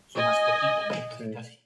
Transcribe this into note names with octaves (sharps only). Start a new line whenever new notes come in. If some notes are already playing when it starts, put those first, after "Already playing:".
D#5 G#5